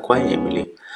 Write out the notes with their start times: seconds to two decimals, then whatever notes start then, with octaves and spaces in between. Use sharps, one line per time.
0.13 D#2 C#3 G#3 B3 C#4